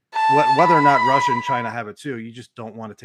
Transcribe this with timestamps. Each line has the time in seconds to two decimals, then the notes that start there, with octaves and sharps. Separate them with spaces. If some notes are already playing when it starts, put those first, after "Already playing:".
0.14 A5
0.58 B5